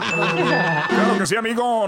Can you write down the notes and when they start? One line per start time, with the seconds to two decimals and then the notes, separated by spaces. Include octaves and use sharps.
0.11 E3 F4 B4 G#5 E7
0.51 G#5 A5 D#6 A6
0.89 G3 A#3 F4 F#4 A#6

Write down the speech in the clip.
claro que sí, amigo.